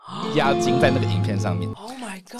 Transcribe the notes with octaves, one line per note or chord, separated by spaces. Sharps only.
A3 A4
F4
E3
F4
G#2
G#4
C4
A3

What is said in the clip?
押金在那个影片上面。Oh my god！